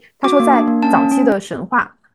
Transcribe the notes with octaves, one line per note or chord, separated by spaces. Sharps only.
F#4 D6
A#3
D4
A#3
C#4 A5
C#4
C#4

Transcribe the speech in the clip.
他说，在早期的神话，